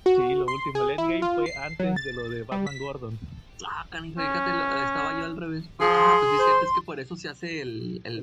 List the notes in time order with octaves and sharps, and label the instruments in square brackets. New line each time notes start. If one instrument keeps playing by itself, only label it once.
[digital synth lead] F#4
C6
G#4
E4
F4
C7
F#3
A6
G3
B6
[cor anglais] C#4
[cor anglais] F3 [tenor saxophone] G#4 [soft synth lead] C6
[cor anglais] C5